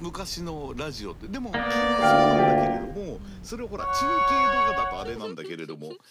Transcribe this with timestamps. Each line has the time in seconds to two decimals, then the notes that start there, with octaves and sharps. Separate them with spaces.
1.54 A#3 B3 D5
2.01 D2 F5 G5 F6
2.34 F4 G4
3.80 C#5 F#5